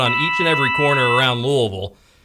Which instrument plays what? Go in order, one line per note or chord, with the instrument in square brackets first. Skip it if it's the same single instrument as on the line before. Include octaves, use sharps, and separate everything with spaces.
[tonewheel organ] B5 E6